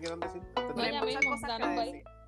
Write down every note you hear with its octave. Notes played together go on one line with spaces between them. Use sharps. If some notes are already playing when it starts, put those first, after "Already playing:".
F#3
B3 B4 B5
A4
C#7
D4 F4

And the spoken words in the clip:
quieran decir? Antes no, ya mismo, cosas bye.